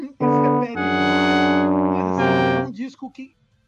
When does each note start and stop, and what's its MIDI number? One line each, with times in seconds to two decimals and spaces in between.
0.21 0.59 50
0.21 0.64 59
0.76 2.62 42
0.76 2.01 62
0.76 1.69 68
0.76 1.69 78
2.18 2.64 48
2.18 2.63 58
2.18 2.63 79